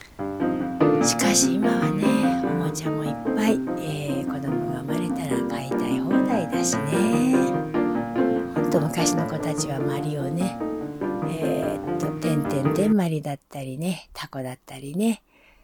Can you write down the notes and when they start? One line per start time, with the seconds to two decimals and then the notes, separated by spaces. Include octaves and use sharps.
0.19 G2
0.40 F3 C4 D#4
0.60 F2
0.80 D#3 A3 D4 F4
1.01 A#2
1.21 F3 C4
1.42 C3
1.62 F3 A#3
1.82 D#3
2.02 G3 C4
2.23 F2
2.43 D3 G3
2.64 D#3
2.85 A3 D#4
3.06 A#2
3.25 A3 C4 D#4
3.47 C3
3.67 F3 C4 D#4
3.87 G2
4.07 F3 C4 D#4
4.27 F2
4.47 D#3 A#3 F4
4.68 D#3
4.88 A#3 D4 F4
5.09 F2
5.29 C3 G3 A#3 F4
5.50 A#2
5.71 G3 A#3 D4 F4
5.90 C3
6.11 G3 C4 D#4
6.32 A#2
6.52 F3 C4
6.73 A2
6.92 G3 A#3 F4
7.13 D#3
7.33 G3 C4 F4
7.54 D#3
7.74 A#3 D4 F4
7.95 A#2
8.16 A3 C4 F4
8.36 F2
8.56 D#3 A#3 D4 F4
8.76 A#2
8.98 F3 A#3 D4 F4
9.17 A2
9.38 A3 D4
9.58 D#3
9.78 A3 D4 F4
9.99 D3
10.20 F3 C4
10.40 A#2
10.60 A3 D#4
10.81 D3
11.01 G3 D4 F4
11.22 D#3
11.42 A3 C4 F4
11.62 G2
11.83 D3 F3
12.03 D#3
12.23 A#3 D#4
12.45 G2
12.65 D#3 A3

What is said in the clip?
しかし今はね、おもちゃもいっぱい、えー、子供が生まれたら買いたい放題だしね。ほんと昔の子たちはマリをね、えー、っと、てんてんてんまりだったりね、タコだったりね、